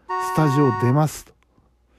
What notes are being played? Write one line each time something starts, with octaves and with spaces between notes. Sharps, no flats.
F#4 A#5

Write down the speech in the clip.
スタジオ出ますと。